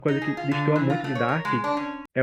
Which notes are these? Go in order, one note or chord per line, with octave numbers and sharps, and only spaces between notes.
D#4
G#4
F4
D3
E3
F4
A3
C#5
A#4
G#3
D4
C#4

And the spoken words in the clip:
coisa que destoa muito de Dark é